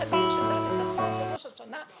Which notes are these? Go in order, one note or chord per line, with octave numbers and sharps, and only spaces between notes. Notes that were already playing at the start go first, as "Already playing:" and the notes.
Already playing: A2
F#3 E4
A2
F#3
A2 F#4